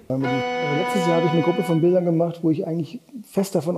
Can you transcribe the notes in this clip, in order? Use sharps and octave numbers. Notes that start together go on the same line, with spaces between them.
B3 F#5